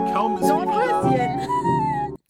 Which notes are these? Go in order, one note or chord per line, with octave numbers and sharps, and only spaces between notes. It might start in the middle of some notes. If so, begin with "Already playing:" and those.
Already playing: F#3 A3 C#4 F#4 G#5
F#3 A3 C#4 F#4 G#5
A5
G#5
G#5
D2 C3 F3 G5
F#5
G5
B5
D2 C3 F3 A#5
A5
G#5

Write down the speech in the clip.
Kaum ist. Dornröschen.